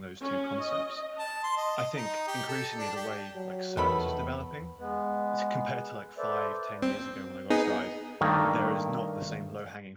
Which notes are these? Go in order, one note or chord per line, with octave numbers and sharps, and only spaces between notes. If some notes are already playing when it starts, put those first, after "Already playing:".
C#4
D#5
A5
C6
D#5
D#5
D#4
G4
A4
D4
G4
F#3
E2 D#3 A3 B3 B5
G#3 B3 B4
A4 B4 C5 D5 E5
C4
B3 D#4 G#4
G2 D#3 A3 A#3 A#5